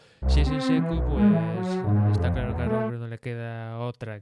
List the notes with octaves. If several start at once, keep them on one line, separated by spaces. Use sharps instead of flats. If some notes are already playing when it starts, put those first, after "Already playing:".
C2
C4
E3
B1
G#3
E3
F#3
G#2
F2
G#1
E2
A3